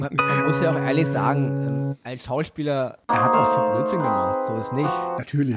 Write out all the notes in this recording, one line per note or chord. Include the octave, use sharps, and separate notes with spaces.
C#3 B4 D#6
A#3 D#4 F#4 C5
A3 C5 F5 C#6
C4 G#4 B4
F3 F#4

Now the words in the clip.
Man, man muss ja auch ehrlich sagen, ähm, als Schauspieler, er hat auch viel Blödsinn gemacht, so ist nicht. Natürlich.